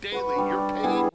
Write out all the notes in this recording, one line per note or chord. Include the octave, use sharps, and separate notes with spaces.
B4 F#5 C#6
G3 D4
D5
G3 B3 E4 G#4